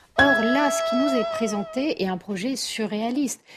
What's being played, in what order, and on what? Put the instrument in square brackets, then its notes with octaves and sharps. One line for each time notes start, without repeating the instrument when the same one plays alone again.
[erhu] E5 [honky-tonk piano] G#6